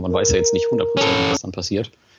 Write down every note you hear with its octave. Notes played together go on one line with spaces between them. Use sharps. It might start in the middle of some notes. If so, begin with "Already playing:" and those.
A#4
C#4 A4